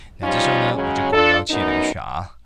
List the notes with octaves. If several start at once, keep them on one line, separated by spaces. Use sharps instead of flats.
F3 G3 C#4 D#4 F4
C#3 F#3 G#3 C#4
D4 F4 A4
F#2 B3 D#4